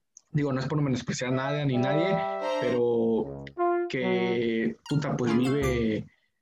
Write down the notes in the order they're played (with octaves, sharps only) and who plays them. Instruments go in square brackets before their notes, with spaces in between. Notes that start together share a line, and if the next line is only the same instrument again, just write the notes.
[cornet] E5
[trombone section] G3 [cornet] E5
[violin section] D4 C5 A#5
[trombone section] C#2
F4
F#3
[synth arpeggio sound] A#5 F6
D#3 A#3 C#4 E4 F4 G#4
A3 F5 E7
C#2 A#2 C#3 D6 C7 D7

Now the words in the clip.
digo, no es por menospreciar a nadie ni nadie, pero que, puta, pues vive